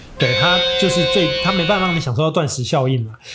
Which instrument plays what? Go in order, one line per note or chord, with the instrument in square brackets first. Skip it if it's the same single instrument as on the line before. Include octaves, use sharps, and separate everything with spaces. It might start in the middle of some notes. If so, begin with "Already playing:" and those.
[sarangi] C5 [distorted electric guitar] C#5 F#5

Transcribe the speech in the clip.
对，它就是最，它没办法让你享受到断食效应嘛。